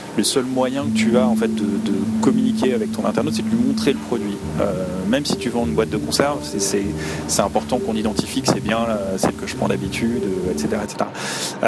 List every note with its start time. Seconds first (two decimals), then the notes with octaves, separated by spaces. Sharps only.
0.20 F4
0.52 A#3
0.82 A2
1.12 F3
1.41 F4
1.71 A#3
2.01 A2
2.32 F3
2.62 F4
2.92 A#3
3.22 A2
3.51 F3
3.82 D4
4.11 G3
4.42 D#2
4.73 D3
5.02 D4
5.32 G3
5.62 D#2
5.93 D3
6.23 D4
6.52 G3
6.83 D#2
7.12 D3
7.42 D2
7.73 G3
8.03 D2
8.33 C3
8.63 D2
8.93 G3
9.23 D2
9.53 C3
9.84 D2
10.13 G3
10.44 D2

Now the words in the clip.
le seul moyen que tu as en fait de, communiquer avec ton internaute, c'est de lui montrer le produit. Euh, même si tu vends une boîte de conserve, c'est important qu'on identifie que c'est bien celle que je prends d'habitude, etc. etc.